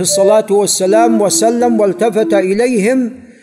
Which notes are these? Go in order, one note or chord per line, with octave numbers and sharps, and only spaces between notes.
D5
E4
E4
E4
F4
E4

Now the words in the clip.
الصلاة والسلام وسلم والتفت إليهم